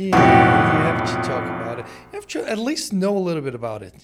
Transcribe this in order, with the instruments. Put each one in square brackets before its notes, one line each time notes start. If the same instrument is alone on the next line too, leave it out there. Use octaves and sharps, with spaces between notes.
[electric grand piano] B1 F2 A2 [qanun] F#4 G4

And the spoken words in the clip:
talk yeah, you have to talk about it. You have to at least know a little bit about it.